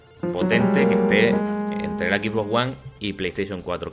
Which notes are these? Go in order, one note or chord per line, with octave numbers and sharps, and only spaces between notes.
F3
F#3
G#3
G3
A#3
G#3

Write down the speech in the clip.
potente, que esté entre el Xbox One y PlayStation 4.